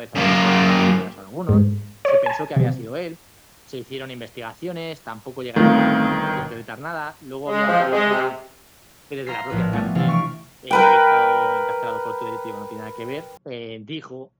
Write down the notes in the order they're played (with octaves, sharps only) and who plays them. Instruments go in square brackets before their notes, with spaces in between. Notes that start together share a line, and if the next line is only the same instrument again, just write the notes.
[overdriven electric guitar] F#2 A#3
[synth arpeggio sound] G#2
C#5
G#5
C3
[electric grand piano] G1 D#3 [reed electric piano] A3 C4 F4
[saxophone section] G#3
F3
C3
G#3
C3
[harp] F5 A#5 C6 F6 B6 C7
A#1 A2 B4
G3 A3 B3 F4
C3 E3 D4 F5
C#6 F6 B6 D7
[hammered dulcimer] A#4 B4 G5